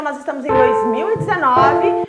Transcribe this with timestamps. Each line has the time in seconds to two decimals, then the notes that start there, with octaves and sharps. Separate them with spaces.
0.49 A4 C5
1.56 F4 A4 E5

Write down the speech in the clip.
nós estamos em 2019,